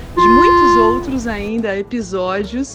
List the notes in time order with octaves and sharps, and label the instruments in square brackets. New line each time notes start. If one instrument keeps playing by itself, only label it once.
[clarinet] F4